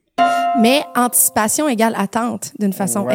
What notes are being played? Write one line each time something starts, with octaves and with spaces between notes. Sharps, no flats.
C4 F5